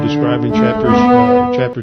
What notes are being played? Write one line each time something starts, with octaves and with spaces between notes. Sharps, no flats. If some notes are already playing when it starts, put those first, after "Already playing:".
Already playing: D3
A3
B3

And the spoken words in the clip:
described in chapters uh, chapter